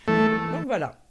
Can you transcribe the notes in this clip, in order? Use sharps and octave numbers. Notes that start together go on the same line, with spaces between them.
E3 A3